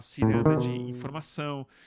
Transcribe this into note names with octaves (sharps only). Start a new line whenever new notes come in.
A2
A#2
D#3
B2